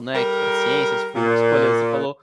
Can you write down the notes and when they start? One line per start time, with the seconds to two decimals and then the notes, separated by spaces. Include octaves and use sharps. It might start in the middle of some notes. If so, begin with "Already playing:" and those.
0.15 G3 A4 A#4
1.16 A#2